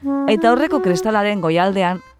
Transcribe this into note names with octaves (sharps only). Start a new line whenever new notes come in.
C#4
E4
F#4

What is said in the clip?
eta horreko kristalaren goialdean